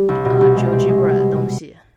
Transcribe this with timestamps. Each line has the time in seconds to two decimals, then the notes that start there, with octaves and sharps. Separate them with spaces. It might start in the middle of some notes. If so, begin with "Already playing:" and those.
Already playing: G3
0.09 C2
0.25 B2
0.41 C2
0.57 G#3
0.72 C4
0.89 G#3
1.04 B2
1.20 G#3
1.36 B2